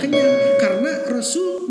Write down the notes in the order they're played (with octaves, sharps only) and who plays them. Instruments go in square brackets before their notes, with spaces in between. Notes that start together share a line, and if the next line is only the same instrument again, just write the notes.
[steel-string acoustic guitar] C#5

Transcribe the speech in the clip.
kenyang. Karena Rasul